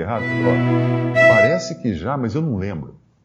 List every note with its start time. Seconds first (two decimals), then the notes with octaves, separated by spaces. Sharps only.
0.17 B2 B3 E4 B4
1.16 E5